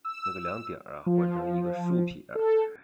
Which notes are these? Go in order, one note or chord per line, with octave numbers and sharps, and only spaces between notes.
E6
F3
A4